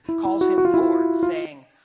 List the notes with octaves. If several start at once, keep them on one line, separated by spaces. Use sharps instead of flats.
E4
E4
F#4
F#4
F4
E4
F4
F4